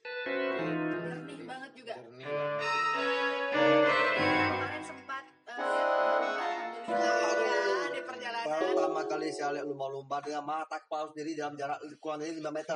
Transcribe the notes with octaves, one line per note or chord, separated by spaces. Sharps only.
B4 A5
C#4 F#4 B4 C5 E5
E3 D#4 F4
D3
A#5 D#6 E6
C#4 B4 C#5
C#3 A#3 D4 D#4
B4 C5 D5 E5 C#6
G2 D#3 C4 F#4 B4 G#6
C4 D4 E4 G#4 D#5 F#5
F#5 C#6 D#6 E6
F4 A5 A#5 C6
E4 F4 B4 D5
E4 F#4 G#4 C#5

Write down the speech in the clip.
gitu. Jernih Jadi, banget juga. Jernih banget juga, iya gitu. Dan kita kemarin sempat eh, lihat lumba-lumba, alhamdulillah Aduh. ya di perjalanan. pertama kali saya lihat lumba-lumba dengan mata kepala sendiri dalam jarak kurang dari 5 meter.